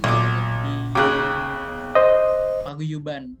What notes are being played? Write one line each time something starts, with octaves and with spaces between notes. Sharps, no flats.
B1 A#2 D6
D#2 C#3 D6 F#6
C5 D#5